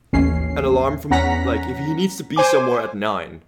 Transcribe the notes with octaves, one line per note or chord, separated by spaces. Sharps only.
A1 D#2 C#4 C7
E2 C#4 F#5 A#5 A#6 B6
C5 G#5 D6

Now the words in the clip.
an alarm from like if he needs to be somewhere at nine.